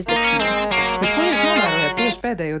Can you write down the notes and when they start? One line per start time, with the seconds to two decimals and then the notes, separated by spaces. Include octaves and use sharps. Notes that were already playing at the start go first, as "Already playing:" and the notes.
0.08 A#3 F4
0.16 D#4
0.24 C#4
0.40 G#3 C4
0.71 F#3 A#3
1.03 G#3 A#3
1.32 G#3 C#4
1.44 D#4
1.56 F4
1.67 F#3 F#4
1.99 F4